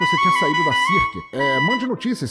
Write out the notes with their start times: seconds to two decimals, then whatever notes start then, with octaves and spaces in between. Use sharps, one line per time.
0.01 B5
0.18 C#6
0.36 B5
0.53 B5
0.71 B5
0.88 C#6
1.40 B5
1.70 B5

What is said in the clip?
você tinha saído da Cirque. É, mande notícias,